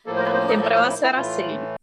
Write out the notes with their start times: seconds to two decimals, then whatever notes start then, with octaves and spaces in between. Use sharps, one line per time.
0.06 A2 F3 A#3 A4
0.16 C5
0.20 A#4
0.34 C5
0.48 A#4
0.61 A4
0.76 C5
0.89 E4
1.03 E4
1.16 A2 E3 A3 F4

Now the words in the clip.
Estamos siempre va a ser así,